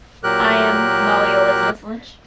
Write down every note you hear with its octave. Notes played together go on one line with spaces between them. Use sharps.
A#2 F#3 G4 A#4 F#6